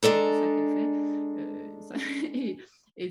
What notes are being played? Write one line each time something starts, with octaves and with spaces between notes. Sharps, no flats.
G#3 D4 A4 A#5